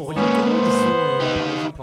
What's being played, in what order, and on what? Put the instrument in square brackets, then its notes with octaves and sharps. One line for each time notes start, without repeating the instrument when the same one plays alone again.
[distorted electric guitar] G#2 A#3 [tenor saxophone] B3 [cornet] C#4
[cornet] C5
[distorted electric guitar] D#4 G4